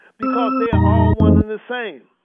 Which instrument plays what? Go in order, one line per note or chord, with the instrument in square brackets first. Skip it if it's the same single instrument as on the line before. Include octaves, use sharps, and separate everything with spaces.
[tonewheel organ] C4 E6
F2 A#2 G3 D#4 A#5
F2 E3 G#3 A3 C4 D#4